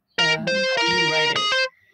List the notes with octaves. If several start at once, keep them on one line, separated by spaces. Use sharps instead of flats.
A#4
C5
A#4
G#4
C5